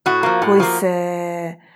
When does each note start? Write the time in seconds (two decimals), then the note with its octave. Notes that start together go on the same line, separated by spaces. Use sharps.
0.06 A2 F#4
0.23 F3 A#3
0.42 A2
0.60 F3 A#3